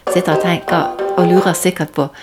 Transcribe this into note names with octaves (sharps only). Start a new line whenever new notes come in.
F#3 C#5 D5
D#4 G4 C5
B3 F4 G5
G3 C4
G#4 G5
F3 D5